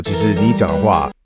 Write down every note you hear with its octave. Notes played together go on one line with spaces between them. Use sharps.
E3 A4
A#4
A4
G3 A#4
G3 B4
G#4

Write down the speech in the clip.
其实你讲的话。